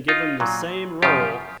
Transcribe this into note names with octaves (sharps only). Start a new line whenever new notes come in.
D#4 F4
A#2 F#3
F#2 C#3 F3 F4 G4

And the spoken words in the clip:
given the same role